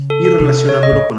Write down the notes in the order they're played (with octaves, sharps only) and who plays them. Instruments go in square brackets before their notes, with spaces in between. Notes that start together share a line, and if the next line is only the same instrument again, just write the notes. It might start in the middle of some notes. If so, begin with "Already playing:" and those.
Already playing: [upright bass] C#3
[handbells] A4
A4
[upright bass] C3
[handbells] C#5
D#5
[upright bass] A2